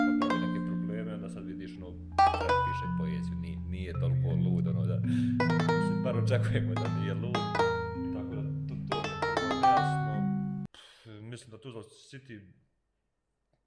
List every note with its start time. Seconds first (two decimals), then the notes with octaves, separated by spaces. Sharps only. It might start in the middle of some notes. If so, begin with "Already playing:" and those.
Already playing: A#3 D4 F5
0.22 C#5
0.30 F3 C5
0.66 F3
1.03 A#3
1.39 D4
1.76 E2
2.12 E2
2.18 G4
2.27 G#4
2.34 A4
2.41 A#4
2.48 C3 B4
2.84 F3
3.22 E2
3.58 E2
3.95 C3
4.31 F3
4.68 A2
5.04 B3
5.40 E3 B4
5.50 A#4
5.60 A4
5.69 A#4
5.77 G3
6.13 A2
6.49 B3
6.76 G#4
6.85 E3 A4
7.22 G3
7.35 G#4
7.55 B4
7.58 F2 A#4
7.95 C4
8.32 D3
8.68 G3
8.92 G#4
9.04 F2 A4
9.22 A#4
9.37 C4 A4
9.51 G#4
9.63 G4
9.77 D3 F#4
10.14 G3